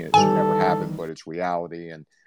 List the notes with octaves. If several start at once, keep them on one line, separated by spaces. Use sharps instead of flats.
D#3 E3 G3 A4 G#5